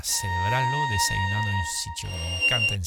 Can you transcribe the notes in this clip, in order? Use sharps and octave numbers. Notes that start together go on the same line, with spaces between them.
A#5
F7